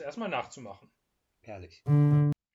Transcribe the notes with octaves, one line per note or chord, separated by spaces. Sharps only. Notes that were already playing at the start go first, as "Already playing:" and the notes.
D3